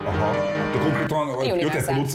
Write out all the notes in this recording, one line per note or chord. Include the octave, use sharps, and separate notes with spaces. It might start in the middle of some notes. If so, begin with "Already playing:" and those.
Already playing: G2 D#3 G3 G#4
D#3 G3
G2 D5
D#3 G#3
G2